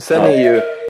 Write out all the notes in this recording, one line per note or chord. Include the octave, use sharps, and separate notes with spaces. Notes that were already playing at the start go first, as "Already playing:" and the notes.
C5
C#5
D#5
E5
A#4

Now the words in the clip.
Sen Ja. är ju